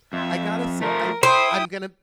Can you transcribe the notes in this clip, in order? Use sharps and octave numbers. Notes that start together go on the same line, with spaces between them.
F2 E5
F3 A3 A#4
E4 C5 G5 D#6